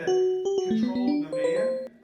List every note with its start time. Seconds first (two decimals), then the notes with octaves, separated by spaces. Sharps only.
0.07 F#4
0.45 G4
0.58 F#4
0.71 A3
0.83 B3
0.95 B3
1.07 D4
1.32 C5
1.44 B4
1.56 C5